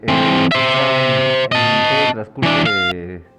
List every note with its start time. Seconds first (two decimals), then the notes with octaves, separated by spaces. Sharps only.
0.08 E3 C4
0.52 C5 E5
1.52 D#5 A5
2.43 E3 D4
2.66 F5